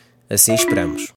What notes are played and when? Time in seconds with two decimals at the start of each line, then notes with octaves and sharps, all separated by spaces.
0.49 E5
0.59 F4
0.68 D4